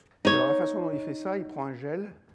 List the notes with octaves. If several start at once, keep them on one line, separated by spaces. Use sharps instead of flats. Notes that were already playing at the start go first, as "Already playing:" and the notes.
D#4 C#5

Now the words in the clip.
Et alors la façon dont il fait ça, il prend un gel.